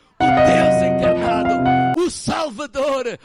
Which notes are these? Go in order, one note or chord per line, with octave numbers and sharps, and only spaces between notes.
C3 F#5
F5
D#5
F5
F#3
D#5
F2
F3 D#5
F5
C4
F5
C3
F#5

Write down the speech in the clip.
o Deus encarnado, o Salvador,